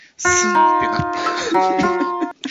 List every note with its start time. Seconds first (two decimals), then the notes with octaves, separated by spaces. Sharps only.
0.25 F4
0.55 D#4
1.26 E6
1.54 F#3
1.83 F4